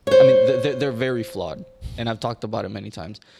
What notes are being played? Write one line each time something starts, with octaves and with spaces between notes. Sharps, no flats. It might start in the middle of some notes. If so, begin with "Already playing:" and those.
C5 C#5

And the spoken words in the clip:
I mean they're, they're very flawed, and I've talked about it many times.